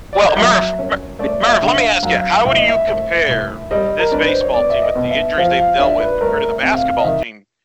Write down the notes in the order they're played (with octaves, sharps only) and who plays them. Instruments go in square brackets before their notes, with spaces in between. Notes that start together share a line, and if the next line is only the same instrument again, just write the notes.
[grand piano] D5
D#5
[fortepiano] F#3 [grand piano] E5
[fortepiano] C#4
[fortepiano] A3 [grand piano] D5
[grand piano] F5
E5
[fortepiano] D3 [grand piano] E5
[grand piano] F5
[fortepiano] F#3 [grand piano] F5
[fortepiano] A2 [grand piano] E5
[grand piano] D#5
E5
[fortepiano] A3
A2
[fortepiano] G3 [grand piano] D#5
[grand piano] A#4
[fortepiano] D4 [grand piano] B4
[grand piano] C5
C#5
[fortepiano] B3 [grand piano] D5
[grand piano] E5
D#5
[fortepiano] B2
[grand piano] E5
[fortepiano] F3 [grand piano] F5
[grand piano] F5
[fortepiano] D4 [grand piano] E5
[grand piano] B4
[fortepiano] A3 [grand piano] A#4
[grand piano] E5
[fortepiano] C3
[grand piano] F5
D#5
[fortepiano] D#3 [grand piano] E5